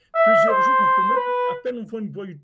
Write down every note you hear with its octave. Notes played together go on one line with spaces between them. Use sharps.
E5
C5
B4